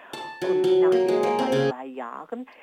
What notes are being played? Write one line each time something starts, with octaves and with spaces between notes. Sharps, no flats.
A5
F#3
F#3
A#3
G#3
A#3
C4
C#3